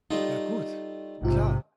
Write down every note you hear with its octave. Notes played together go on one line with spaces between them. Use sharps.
G3 A3 D#4 F4
A#1 G#2 C3 F4